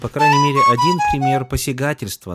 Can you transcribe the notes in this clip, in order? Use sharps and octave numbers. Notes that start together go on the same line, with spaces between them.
A5
B5
C#6
B5
G#5
F#5